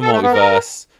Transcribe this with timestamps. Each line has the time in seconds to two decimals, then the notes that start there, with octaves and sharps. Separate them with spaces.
0.02 A4
0.13 A3
0.23 B3
0.33 A#4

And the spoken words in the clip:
multiverse,